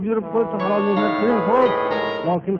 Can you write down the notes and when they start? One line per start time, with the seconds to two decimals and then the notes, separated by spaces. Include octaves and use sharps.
0.22 E3
0.59 D4 C#5 C#6
0.96 A2 D#4 F5
1.29 G#4 B4
1.62 G4 D#5
1.90 G#3 G#4 A#4 A#5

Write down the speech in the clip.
buyurib qo'yibdi halol mehnat qiling xo'p. Lokin